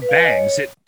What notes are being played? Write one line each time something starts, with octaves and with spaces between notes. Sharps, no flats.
B4
F5
G#5
D#5
C#5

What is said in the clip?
Bangs? It,